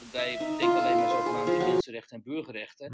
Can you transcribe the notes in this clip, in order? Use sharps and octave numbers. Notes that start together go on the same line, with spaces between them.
E5
D#4
F4
A4
B4
C5
G#4
F3
F#3